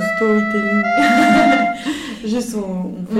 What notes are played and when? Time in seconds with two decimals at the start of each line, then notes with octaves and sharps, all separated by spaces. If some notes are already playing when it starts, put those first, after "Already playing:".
0.01 E5
0.84 F5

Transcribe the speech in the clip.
storytelling Juste, on,